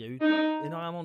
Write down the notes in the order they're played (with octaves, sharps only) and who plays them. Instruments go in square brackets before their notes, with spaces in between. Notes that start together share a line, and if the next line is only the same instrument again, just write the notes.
[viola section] D#4